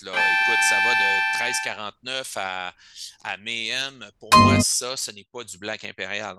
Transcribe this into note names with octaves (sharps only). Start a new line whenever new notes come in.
G5 A5
G1 D#2 D#5 C6